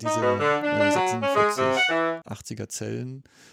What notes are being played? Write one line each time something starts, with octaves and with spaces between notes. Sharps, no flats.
D#4
B2
D3
D4
D4
F#3
C#4
G#3
C3
F#5
E3